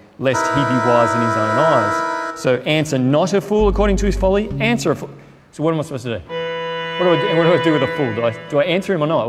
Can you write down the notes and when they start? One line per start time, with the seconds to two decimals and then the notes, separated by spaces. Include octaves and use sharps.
0.33 D#4 E4 A#4 B4
3.59 G1
4.51 C#3
6.28 E3 B4